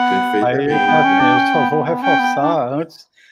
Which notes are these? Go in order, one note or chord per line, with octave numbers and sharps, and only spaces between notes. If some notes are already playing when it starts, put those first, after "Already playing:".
Already playing: B3 F#5
B3 G5
B3
C#4
D4
C#4
B3
B3
B3
C#4 G5
B3
D4